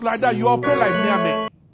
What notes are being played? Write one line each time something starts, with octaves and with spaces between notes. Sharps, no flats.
B2
C2 F#2 C#5 C#6 F#6 B6
A3 F#7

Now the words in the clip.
like that, you operate like mere men.